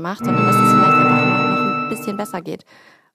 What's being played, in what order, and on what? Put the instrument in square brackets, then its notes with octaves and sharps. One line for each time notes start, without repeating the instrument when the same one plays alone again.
[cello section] B2 D3 D#3 [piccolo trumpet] E6